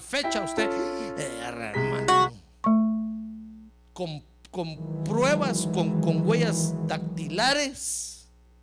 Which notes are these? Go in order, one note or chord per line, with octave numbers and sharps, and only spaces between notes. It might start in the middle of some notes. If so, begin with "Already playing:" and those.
E4 G5 B6
C#4 F4 A4
C2 G#3 B6
F#4
A3 C#6
D#3 E3 F#3 G#3